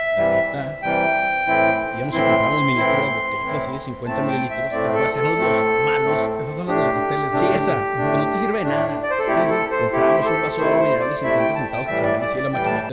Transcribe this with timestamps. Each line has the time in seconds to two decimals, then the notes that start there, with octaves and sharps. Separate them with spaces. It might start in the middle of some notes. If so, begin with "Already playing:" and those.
Already playing: E5
0.16 C3 E3 G3
0.83 C3 E3 G3 G5
1.47 A2 E3 C4 E4
2.12 A2 E3 C4 E4 C6
2.77 A2 E3 C4 E4
3.42 A2 E3 C4 E4
4.07 A2 A3 C4 A5
4.29 G5
4.50 E5
4.72 A2 A3 C4 D5
4.94 A4
5.16 A4
5.37 A2 A3 C4
6.03 A2 A3 C4
6.67 A2 A3 D4 G4
7.33 A2 A3 D4
7.98 A2 A3 D4
8.63 A2 A3 D4
9.03 D5
9.11 C5
9.19 A4
9.27 C3 A3 E4 G4
9.50 A4
9.71 C5
9.93 C3 A3 E4 G4
10.22 C5
10.25 A4
10.57 C3 A3 E4 C5
10.79 C5
11.00 D5
11.23 C3 A3 E4 E5
11.39 G5
11.55 A5
11.72 G5
11.87 A2 E3 G3 E5
12.04 D5
12.21 D5
12.37 D5
12.53 A2 E3 G3 G5
12.66 A5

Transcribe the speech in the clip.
la neta. Íbamos y compramos miniaturas, botellitas así de 50 mililitros. Ya. Por hacernos los malos. Esas son las de los hoteles. Sí, esa. Pues no te sirve de nada. Sí, sí. Comprábamos un vaso de agua mineral de 50 centavos que te servían así de la maquinita